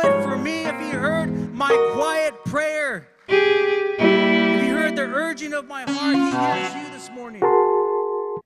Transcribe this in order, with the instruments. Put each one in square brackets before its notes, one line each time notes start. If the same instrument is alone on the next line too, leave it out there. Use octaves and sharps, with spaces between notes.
[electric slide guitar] G#2 F3 G3 [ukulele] C#5
[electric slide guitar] A#3 C4
E2 G#2
[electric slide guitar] F#4 D#5 [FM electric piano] A#4 A#5
[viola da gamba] G4 G#4
G3 A#3 E4
[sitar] C#4
F4
B2
F#3
[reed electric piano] F#4 G#4 A#4 A5 C6